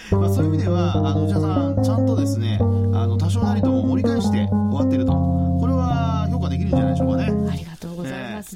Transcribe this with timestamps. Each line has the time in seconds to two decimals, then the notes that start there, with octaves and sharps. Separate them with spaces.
0.12 G2 G3
0.39 D#3
0.67 F3
0.94 G2 D#3
1.15 D#3
1.36 D#3
1.56 C#4
1.77 G#2 C4
1.98 C4
2.18 C#4
2.60 G2 A#3
3.42 G2 G#3
3.63 C4
3.84 C4
4.04 A#3
4.19 G3
4.24 G2 G#3
4.52 G#3
4.80 C4
5.08 F2 C#3
5.90 F2 C#3
6.72 F2 C#3 C4
7.00 C4
7.28 G#3